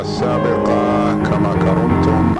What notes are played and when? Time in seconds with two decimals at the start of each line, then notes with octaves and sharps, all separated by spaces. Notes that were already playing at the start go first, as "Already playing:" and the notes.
Already playing: G#1 G2 D#3 G#4
0.16 G#1 G2 D#3
0.29 C#5
0.36 C5
0.44 A#4
0.51 G#1 G2 D#3 G#4
0.63 D#4
0.74 G4
0.86 G#1 G2 D#3
1.20 F1 F2 C3 D#3
1.55 F1 F2 C3 D#3 A#4
1.89 F1 F2 C3 D#3